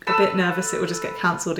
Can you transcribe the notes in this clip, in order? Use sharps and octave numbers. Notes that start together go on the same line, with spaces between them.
A4 B4 E6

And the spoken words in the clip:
a bit nervous it will just get cancelled